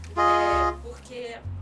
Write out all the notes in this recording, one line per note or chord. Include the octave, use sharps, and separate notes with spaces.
F4 G#4 D#5